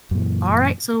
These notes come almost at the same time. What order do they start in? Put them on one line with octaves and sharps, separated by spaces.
F#2 A#2 E3